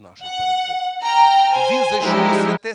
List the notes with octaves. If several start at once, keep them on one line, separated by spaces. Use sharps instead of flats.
F#5
G5 A#5 F6
C5 G#5
F3 G3 G#3 D#4 E4 G4